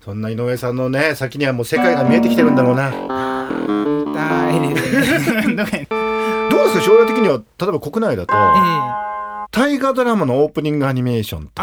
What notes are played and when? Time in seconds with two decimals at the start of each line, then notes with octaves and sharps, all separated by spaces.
1.75 B3 C#5 D5 E5 F#5
2.05 G#2 A#3 F4
2.36 F3 G3 B3 C4 E4 F4
2.90 F#1
3.09 C3
3.48 E1
3.68 G#2
3.85 D3
4.05 D2
4.29 F2
4.71 E2
5.91 A3 A4 D6
8.29 G#3 C5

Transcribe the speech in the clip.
そんな井上さんのね先にはもう世界が見えてきてるんだろうな。あー見たいですね。どうですか？将来的には例えば国内だと、ええ大河ドラマのオープニングアニメーションとか。